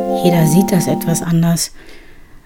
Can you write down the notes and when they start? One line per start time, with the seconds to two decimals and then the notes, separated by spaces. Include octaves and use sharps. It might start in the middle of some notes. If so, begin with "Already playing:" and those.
Already playing: G3 C4 F4 A4 C5 F5
0.10 G5
0.31 G3 A#3 F4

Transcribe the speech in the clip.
Jeder sieht das etwas anders.